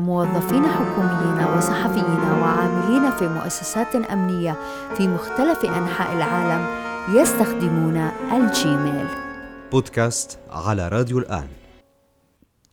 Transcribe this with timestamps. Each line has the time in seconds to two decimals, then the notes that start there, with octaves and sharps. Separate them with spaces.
0.23 F#3 A4
0.49 F3
0.62 F3 D#4
0.74 F#3
1.00 A3 F#4
1.20 F#3
1.40 F3 C#4
1.53 F3
1.59 F#3
1.79 F#3 A#4
1.99 F3
2.18 F#3 F4
2.32 A#3
2.37 A3
2.56 A#4
2.95 D#4
3.35 D#5
3.73 A4
4.12 A4
4.51 C#4
4.89 A3 A#4
5.29 F#4
5.67 F3 A#4
5.86 F3
6.06 F4
6.25 A#3
6.44 D#5
6.84 A#4
7.16 C4
7.23 A#3 C#5
7.62 A4
8.01 A3 A4
8.20 C4
8.39 C#4 F#4
8.53 C4
8.59 C#4
8.78 C#5